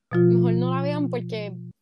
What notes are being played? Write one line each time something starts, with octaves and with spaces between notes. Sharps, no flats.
B2 F3 F4